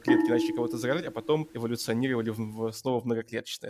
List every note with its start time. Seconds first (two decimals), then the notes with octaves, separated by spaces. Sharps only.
0.08 D#4 E4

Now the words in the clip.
клетки начали кого-то заражать, а потом эволюционировали в, в, снова в многоклеточное.